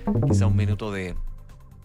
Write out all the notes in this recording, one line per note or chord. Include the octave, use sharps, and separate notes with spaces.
G#3
A2
C#3
G2